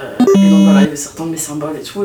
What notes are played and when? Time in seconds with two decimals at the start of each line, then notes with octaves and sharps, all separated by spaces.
0.20 B3
0.27 G4
0.35 G3